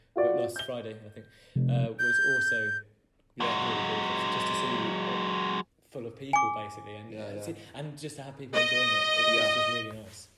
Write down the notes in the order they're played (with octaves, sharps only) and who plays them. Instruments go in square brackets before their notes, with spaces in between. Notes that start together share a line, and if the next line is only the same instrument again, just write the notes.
[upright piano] F4 F#4 D5
G6 G7
[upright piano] F1 [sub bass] C3
[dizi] G6
[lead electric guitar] F#3 G#3
[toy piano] G#5 D6
[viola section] D#5